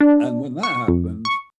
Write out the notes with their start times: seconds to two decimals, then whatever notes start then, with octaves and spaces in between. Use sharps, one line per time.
0.01 D4
0.63 C#6
0.88 F2
1.25 C#6